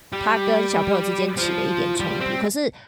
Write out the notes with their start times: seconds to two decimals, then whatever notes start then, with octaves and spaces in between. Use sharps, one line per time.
0.13 G3
1.37 F3
2.00 G3
2.21 C4